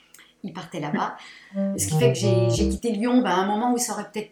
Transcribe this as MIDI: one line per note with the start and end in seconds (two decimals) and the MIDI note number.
1.54 1.75 55
1.78 1.87 43
1.90 1.99 51
2.01 2.11 48
2.16 2.53 46
2.57 2.72 36